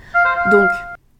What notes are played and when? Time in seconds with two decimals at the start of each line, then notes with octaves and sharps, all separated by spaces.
0.14 F5
0.25 C5
0.35 F5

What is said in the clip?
Donc,